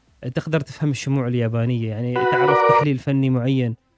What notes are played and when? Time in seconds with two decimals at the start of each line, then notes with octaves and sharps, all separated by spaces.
2.16 F#4 B4
2.48 A#4 D5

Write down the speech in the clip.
تقدر تفهم الشموع اليابانية يعني تعرف تحليل فني معين